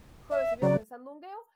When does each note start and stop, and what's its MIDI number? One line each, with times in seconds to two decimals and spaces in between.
0.31 0.53 76
0.62 0.77 49
0.62 0.77 54
0.62 0.74 74